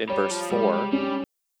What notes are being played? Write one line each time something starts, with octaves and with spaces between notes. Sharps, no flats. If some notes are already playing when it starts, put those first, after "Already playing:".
G3 C#5
F3
G3 G#3
G3
G3 C#4